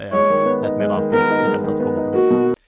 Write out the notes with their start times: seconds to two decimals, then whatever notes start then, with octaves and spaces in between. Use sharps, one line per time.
0.13 G#3 C#5
0.30 D#3
0.46 B3
0.63 D#4
0.80 G#3
0.96 D#3
1.13 B3 A#4
1.30 D#4
1.47 G#3
1.64 D#3
1.80 B3
1.97 D#4
2.14 A#3 F#4
2.30 B2